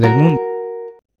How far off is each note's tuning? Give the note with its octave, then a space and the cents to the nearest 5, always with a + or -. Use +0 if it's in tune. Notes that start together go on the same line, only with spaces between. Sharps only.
F#4 +0 A#4 +0